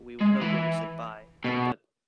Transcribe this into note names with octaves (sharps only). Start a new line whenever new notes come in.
G#3
E3
B2